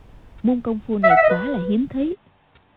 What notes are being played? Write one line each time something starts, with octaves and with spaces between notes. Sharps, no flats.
E5
F#5
E5
D#5
B4